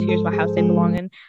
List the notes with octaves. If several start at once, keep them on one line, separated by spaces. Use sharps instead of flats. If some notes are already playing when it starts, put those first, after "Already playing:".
Already playing: G#2 F3 G#3 C5
A4
G#4
G#2 F3 G#3 G#4